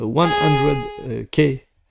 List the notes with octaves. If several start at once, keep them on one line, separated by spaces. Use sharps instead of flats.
G#4